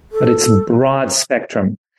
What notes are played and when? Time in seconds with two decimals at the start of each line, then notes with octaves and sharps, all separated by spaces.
0.12 A4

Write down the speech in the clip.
but its broad spectrum.